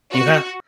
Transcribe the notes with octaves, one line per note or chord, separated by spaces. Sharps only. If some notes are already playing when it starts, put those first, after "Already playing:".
F#4